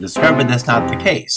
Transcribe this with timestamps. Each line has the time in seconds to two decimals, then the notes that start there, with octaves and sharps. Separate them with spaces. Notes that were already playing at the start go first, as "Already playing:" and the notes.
0.16 B2 G#3 C4 E4
0.71 F2 C3 E3 G#3 C4